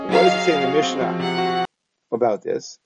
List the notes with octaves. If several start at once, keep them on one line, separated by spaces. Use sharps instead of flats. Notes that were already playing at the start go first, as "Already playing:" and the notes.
Already playing: C#4 G#4 D#5
F#3 F5
D#5
G#4
F#4
C4
F3
C3 F#5
F#4